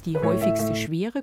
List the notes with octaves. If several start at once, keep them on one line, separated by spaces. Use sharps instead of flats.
B4
A2 C#5
A2 E5
A2 E5